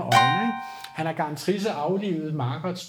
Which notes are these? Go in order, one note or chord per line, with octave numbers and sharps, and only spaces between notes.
F#5 G5 A#5 C6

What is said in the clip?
øjne. Ikke? Han er garanteret aflivet Margarets